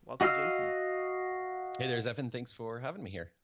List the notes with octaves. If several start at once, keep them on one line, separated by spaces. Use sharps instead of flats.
F#4 D#5 F5 E6 F6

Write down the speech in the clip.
Welcome, Jason. Hey there, Zephan. Thanks for having me here.